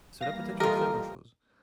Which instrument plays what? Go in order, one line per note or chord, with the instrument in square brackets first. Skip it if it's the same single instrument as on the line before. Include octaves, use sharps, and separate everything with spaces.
[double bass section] E3 G3 A#3 [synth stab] F5 A#6
[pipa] F4 A#4 [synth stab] G4 D#5 [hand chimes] A4